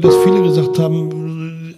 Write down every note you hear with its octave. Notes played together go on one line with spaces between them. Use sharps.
F#4 A#4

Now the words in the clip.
dass viele gesagt haben,